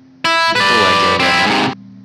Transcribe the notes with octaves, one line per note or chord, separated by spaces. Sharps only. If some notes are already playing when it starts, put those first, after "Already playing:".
E4
B4 D5
C4 E4
G#2 C3